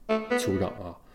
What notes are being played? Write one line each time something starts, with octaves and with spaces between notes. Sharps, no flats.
A3
B3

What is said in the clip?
酋长啊。